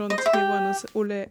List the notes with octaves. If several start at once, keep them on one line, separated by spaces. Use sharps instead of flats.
D#5
C5
E5
G4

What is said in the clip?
und wir waren uns alle